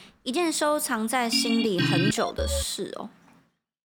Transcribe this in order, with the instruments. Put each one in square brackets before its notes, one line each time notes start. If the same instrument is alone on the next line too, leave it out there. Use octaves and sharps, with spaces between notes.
[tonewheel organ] A#3 C#4
C3 D#3 C#4 D4 E4
F5
D2 C#5